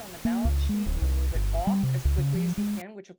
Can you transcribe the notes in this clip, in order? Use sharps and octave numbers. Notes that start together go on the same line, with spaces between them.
A#3
C#2
G#3
D1
C2
G1
G3
C3
C#2
C#3
F3
G#3